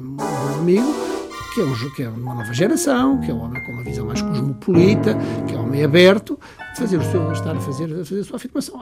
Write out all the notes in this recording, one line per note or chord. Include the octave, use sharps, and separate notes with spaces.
A3 C#4 D4 G4 G#4 B4
A#3 D4 E4 F#4 G4 B4
C6 D6 F6 A#6 B6
G#5
G#6
F4
B4
D#2
C7
C#2
G#3
A#1 F#2 A2 D#3
F#5 A5 E6
F3 C#4 E4
G#2 D#3 A#3 G#6
D5 E5 F5 C6
F#6 C#7
F#3 C4 C#4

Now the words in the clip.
bom amigo, que é, um, que é uma nova geração, que é um homem com uma visão mais cosmopolita, que é um homem aberto, fazer o seu, estar a fazer, a fazer a sua afirmação.